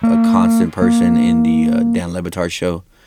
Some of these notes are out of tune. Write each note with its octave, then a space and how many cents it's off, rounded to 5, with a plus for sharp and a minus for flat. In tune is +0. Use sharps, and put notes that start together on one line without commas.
A#3 -35
A#3 +0